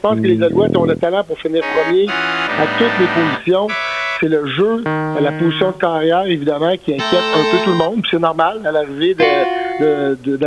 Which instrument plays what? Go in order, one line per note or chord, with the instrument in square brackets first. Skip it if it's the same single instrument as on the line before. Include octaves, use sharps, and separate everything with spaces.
[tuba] A2
E1
[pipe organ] C#4 D#4 G#4 C#5
E3 C#4 F4 F#5 D#6 F6
A2 G3 B3 D4 D#4
B4 C#5 E5 D6
[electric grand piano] D#3
[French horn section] A3 [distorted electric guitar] A4 [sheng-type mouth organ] G5 A#5 [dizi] C6
[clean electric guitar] F4 F#4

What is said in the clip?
pense que les Alouettes ont le talent pour finir premier à toutes les positions. C'est le jeu la position de carrière, évidemment, qui inquiète un peu tout le monde. C'est normal à l'arrivée de, de, de,